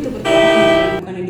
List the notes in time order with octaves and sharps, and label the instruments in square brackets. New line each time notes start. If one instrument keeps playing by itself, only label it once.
[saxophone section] D#3 E4 G4